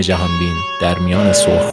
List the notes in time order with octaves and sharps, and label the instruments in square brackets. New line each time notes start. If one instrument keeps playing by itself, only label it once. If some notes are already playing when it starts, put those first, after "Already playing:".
[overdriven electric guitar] C#5
[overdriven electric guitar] A#2 G#3 [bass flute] D5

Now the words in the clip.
جهانبین در میان سرخ